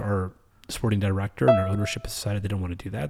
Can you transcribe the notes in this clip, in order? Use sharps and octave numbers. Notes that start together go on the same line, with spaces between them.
E5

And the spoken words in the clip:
Our sporting director and our ownership has decided they don't want to do that.